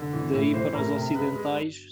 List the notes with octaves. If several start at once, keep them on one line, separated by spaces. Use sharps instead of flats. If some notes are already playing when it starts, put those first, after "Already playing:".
Already playing: D3
E3
A2
E3 C5
A2 A#4
C3
G#3 B4
G#3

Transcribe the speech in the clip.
Daí para os ocidentais